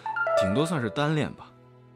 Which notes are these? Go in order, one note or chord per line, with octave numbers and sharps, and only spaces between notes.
A5
F6
E5
D5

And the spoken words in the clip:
顶多算是单恋吧。